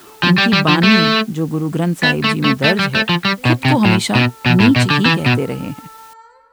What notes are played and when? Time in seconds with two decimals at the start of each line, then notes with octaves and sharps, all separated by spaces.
0.23 F3
0.38 G3
0.53 G3
0.68 F3
0.83 A3
2.03 B3
2.24 A3
2.44 A3
2.64 A3
2.79 G3
2.95 A3
3.09 F3
3.25 G3
3.45 B2
3.65 C3
3.85 A2
4.15 B2
4.46 B2
4.60 A2
4.76 B2
4.90 D3
5.05 E3
5.26 B2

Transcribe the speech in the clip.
उनकी बानी जो गुरु ग्रंथ साहिब जी में दर्ज है खुद को हमेशा नीच ही कहते रहे हैं।